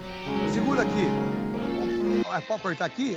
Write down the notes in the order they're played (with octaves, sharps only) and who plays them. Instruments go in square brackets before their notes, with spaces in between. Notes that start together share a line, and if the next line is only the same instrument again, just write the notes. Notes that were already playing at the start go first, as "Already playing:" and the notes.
Already playing: [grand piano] F#3
[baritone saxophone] C#3 [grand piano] G#3
[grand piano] F#3
D#3
F#3
[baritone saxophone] C#3 [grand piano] G#3
[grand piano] F#3
G#3
A#3
A#3
[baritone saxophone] A#2 [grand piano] C#4
[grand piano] G#3
A#3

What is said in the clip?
Segura aqui. Ah, pode apertar aqui?